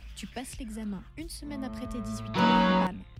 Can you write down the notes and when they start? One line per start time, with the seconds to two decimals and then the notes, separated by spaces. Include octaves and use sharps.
1.44 A2
2.36 F#3 A#3 C#4 D#4 B4 C#5 A#5